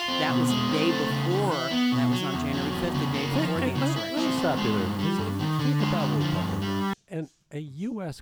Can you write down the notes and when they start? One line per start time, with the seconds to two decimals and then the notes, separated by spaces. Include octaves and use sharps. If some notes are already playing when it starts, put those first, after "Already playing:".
Already playing: F4
0.08 C4
0.29 B2
0.49 G#3
0.69 C4
0.89 A3
1.10 C#3
1.30 E3
1.51 E4
1.71 B3
1.92 B2
2.12 F#3
2.33 E2
2.53 F#3
2.74 E2
2.94 C#3
3.14 A#3
3.34 F3
3.56 F#2
3.75 C#3
3.96 E4
4.17 C4
4.37 E3
4.57 G#3
4.78 G2
4.99 G3
5.19 G2
5.39 D#3
5.59 D3
5.80 G#3
6.00 D3
6.21 F3
6.41 G2
6.62 G3